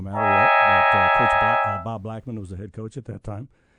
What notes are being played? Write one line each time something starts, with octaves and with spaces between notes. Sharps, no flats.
C#5 D#5 E5 G5 G#5 A#5